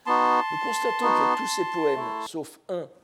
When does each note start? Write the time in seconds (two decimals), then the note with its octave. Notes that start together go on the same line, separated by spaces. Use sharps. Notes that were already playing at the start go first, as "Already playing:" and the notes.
0.06 B3 D#4 F#4 A5 C6
1.01 B3 D#4 F#4
1.96 A3 E4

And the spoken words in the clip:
Nous constatons que tous ces poèmes, sauf un,